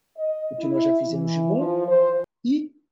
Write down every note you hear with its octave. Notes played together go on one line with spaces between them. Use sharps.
D#5
E4
E3
F3
C5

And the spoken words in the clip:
o que nós já fizemos de bom e